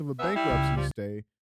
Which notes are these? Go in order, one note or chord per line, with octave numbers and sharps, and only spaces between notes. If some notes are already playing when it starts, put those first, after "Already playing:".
F#2 B3 E5
G3 E4
C#2
F3 G3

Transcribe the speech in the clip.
of a bankruptcy stay